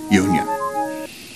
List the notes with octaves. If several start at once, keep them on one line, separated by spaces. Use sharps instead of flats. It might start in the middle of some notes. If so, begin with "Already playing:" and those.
Already playing: D#4
F#5
G#4
G#5
C#5 A5
C6
D#4 G#5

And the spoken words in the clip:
Union.